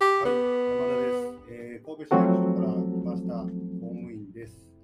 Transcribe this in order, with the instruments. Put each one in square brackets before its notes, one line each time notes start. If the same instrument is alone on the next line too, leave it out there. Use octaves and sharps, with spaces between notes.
[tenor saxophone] G4
B3
[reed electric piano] F3 F#3 A3 C4 F#4 A4